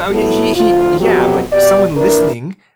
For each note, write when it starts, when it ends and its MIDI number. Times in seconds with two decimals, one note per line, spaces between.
0.11 0.56 45
0.11 0.56 54
0.11 0.56 59
0.11 0.56 64
0.11 0.56 69
0.56 1.00 38
0.56 1.00 53
0.56 1.00 65
1.00 1.42 41
1.00 1.42 47
1.00 1.42 54
1.00 1.42 66
1.00 1.42 67
1.52 1.86 47
1.52 1.86 67
1.52 1.86 74
1.97 2.30 46
1.97 2.30 52
1.97 2.30 62
1.97 2.30 70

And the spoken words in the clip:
oh, yeah, he he yeah, but someone listening